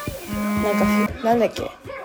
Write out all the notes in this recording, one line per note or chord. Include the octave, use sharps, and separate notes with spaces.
G#3